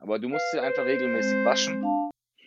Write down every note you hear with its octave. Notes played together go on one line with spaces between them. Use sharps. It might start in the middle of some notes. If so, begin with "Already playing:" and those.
B4 F5
C5
G#3 C4
D4 F5 A5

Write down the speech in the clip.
Aber du musst sie einfach regelmäßig waschen